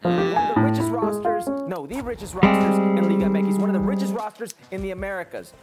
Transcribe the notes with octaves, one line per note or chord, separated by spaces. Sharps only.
F3
G4
G#5
A2
E4
G#3
F4
C#4
G3 G#3 C4